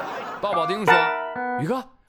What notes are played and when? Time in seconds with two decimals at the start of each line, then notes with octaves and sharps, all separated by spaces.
0.53 F5 D6
0.88 A#4 E5 F#5 A5 B5
1.36 B3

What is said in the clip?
抱抱丁说：“宇哥，